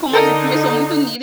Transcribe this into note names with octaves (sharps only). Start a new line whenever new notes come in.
D3 D#4 A4 A#4 D#5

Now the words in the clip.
como a gente começou muito unida